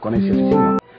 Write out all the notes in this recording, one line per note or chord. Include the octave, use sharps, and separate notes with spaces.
G3
C4
A4